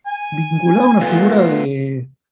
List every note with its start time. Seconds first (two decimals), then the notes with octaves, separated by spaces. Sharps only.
0.06 G#5
1.01 A3 B3 F4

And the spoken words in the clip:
vinculada a una figura de,